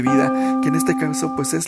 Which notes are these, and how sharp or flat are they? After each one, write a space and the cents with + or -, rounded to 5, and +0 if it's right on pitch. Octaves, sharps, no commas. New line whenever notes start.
C4 +0 G5 +15 D6 +25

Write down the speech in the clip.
vida, que en este caso pues es